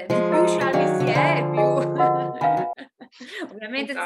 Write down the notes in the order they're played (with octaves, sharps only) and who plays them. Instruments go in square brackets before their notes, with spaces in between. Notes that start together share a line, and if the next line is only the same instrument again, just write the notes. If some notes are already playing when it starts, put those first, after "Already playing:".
[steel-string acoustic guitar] F3 G#3
[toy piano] F4 A#4 D#5 A#5
[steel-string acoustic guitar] F3
[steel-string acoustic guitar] D#3 F#3 [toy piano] D4 G#4 D5 F5
[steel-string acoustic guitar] D3
D#3
[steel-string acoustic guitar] D3 F3 [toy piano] F#4 D5 G#5 B5
[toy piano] F4 G#4 D#5 G#5
F#4 A#4 D#5 F#5
[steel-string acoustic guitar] D#3 [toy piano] B4 F5 G#5 B5
[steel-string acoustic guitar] F#3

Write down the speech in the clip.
Più scialbi si è, più... Ovviamente esatto.